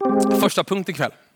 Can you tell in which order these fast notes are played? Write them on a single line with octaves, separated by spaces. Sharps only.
G4 C4 G#3